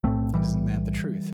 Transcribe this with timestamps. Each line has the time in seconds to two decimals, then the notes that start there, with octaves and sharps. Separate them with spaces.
0.04 B1 A2 A3 C4
0.34 E3 G3